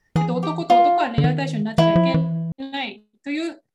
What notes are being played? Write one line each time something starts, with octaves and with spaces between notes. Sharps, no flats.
E3 G#4
F3
E3 G4
F4
D3
D#3
E3 E4
F3
E3